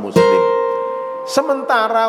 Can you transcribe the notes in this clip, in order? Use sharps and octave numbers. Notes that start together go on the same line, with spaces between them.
A#4 C5